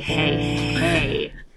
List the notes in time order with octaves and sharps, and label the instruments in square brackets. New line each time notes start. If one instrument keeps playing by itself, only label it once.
[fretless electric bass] A#1 D3 E3